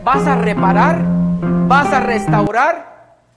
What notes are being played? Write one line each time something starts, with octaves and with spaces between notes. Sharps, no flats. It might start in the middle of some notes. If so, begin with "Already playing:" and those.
F2 G#4
C3 F3
F2
C3 F3
G#2 G4
D#3 G#3